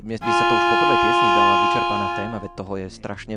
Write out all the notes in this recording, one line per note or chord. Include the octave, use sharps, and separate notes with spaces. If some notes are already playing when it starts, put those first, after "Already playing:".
F4 G#5